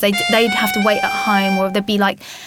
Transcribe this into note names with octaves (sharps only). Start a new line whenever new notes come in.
F5
F#5
G5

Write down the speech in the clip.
They'd they'd have to wait at home, or there'd be like,